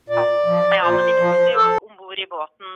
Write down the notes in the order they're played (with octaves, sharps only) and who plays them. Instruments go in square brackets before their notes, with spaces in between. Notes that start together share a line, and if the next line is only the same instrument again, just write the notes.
[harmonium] A#2 D5
F3
A#2 C5
F3
A4